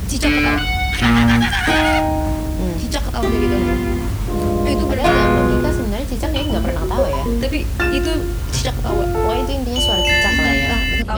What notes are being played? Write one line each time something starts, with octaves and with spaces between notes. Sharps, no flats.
D3
F#5
A#2
D#4 G5 G#5
B3 F4 G4
G2 G#3 F4
F2 B2 G#3 F4
D#4
F#7
A2
C4
F#3
C#5
B5
A#3
F4 F6 A6 E7
C3
F4
A4
F4 D5 A5 F#7
A6 C7 E7
A#3 C#4
C4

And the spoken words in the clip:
cicak ketawa Mm. cicak ketawa kayak gitu Mm-mm. Itu Padahal benar dalam logika sebenarnya cicak kayaknya nggak pernah ketawa ya. tapi itu cicak ketawa Wah itu intinya suara cicak, Cicak, lah ya. ah, ketawa.